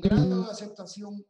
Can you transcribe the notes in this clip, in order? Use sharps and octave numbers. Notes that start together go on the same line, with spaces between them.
G3
G#3
D3
F#3